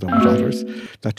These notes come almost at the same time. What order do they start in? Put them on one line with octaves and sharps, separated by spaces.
C4 A#3 A3 F#4 B4